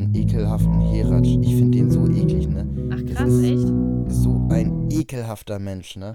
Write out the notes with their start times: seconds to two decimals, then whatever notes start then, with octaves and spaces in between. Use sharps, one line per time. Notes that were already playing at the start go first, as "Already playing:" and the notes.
Already playing: G#2
0.16 A1
0.60 A1
1.03 B2
1.46 B2
1.80 D#3
1.90 C#2 E3
2.18 D#3 F#3
2.33 C#2
2.77 B2
3.19 B2
3.63 B1
4.06 B1
4.49 E1 E3